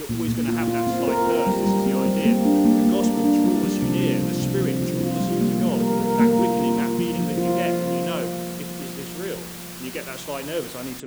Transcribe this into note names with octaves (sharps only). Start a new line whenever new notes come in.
A#2
A#2
F4
F4
C4
A#4
F4
G3
G3
C4
G3
A#3
D4
A#3
A#3
A#3
D4
G3
F3
C3
F4
C3
C3
F3
C3
F4
G3
A#3
A#3
A#4
A#4
A#3
F4
F4
A#3
F3
F3
F4